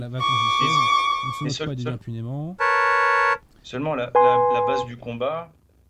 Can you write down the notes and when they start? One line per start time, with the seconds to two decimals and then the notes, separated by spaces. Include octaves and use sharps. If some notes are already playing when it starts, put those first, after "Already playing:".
0.20 C#6 D6
2.60 A#4 B4 C#5 A5
4.15 B4 G#5 C6